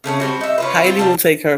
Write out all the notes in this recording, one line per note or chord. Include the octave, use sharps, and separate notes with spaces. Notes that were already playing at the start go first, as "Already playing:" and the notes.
C#3 A3 C4 C#4
G3 C4 F#4
D#4 E5
C#4 F4 B4
C4 F4
C3 G3 A5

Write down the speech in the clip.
Heidi will take her.